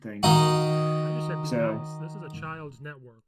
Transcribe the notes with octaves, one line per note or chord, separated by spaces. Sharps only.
D#3 D#4 F#4